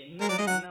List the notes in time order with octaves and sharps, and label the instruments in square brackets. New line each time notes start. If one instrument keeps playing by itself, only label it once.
[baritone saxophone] G#3 [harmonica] A#4
[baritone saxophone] F#3 [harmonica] D5
[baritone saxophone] G#3 [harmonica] D#5
[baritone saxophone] F#3 [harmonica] F#5